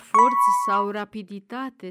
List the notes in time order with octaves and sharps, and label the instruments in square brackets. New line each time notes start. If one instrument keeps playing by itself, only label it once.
[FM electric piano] B5 C#6